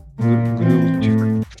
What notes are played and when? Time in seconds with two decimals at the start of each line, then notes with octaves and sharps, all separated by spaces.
0.19 A#2
0.58 E3 C4
0.99 A2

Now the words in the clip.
グルーブというか、